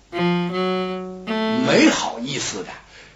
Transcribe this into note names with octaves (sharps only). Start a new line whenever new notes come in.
F3
F#3
A3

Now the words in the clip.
没好意思的